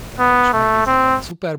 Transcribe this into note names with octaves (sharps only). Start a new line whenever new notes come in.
B3
A3
C4